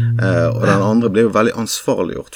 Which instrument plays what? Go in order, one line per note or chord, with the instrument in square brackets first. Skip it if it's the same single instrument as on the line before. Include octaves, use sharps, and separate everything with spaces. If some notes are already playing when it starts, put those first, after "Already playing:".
Already playing: [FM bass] A#2